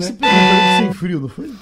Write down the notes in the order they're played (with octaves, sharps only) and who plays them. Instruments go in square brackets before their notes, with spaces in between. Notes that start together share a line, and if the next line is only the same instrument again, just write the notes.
[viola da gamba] F#3 B4 [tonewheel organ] A5